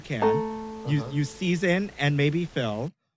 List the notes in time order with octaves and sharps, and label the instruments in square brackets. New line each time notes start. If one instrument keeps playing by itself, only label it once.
[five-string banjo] A3 A#5